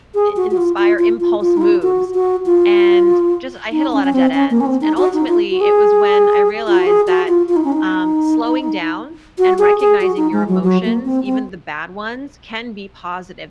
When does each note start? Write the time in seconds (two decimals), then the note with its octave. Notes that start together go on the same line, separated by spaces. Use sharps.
0.14 G#4
0.36 F#4
0.51 F#4
0.57 F4
0.78 F4
0.99 F4
1.20 F4
1.41 F4
1.57 D#4
1.61 F4
1.82 F#4
2.14 F#4
2.46 F4
3.72 D#4
3.92 C#4
4.04 C#4
4.13 C4
4.34 C#4
4.50 A#3
4.60 C#4
4.66 C4
4.81 D#4
4.97 F#4
5.14 D#4
5.28 F4
5.51 F#4
5.61 G#4
6.67 F4
6.77 F#4
6.86 G#4
7.07 F#4
7.28 F4
7.49 F4
7.56 D#4
7.64 C#4
7.72 D#4
9.38 F#4
9.58 G#4
9.80 G#4
10.01 F#4
10.17 D#4
10.32 G#3
10.48 F#3
10.63 F#3
10.84 A#3
11.05 C4
11.26 C4